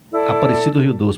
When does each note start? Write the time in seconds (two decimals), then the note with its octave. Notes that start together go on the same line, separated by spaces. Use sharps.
0.12 E4 A4 D5